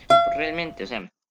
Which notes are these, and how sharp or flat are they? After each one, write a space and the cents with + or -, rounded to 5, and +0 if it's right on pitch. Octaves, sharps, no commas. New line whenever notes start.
F5 -40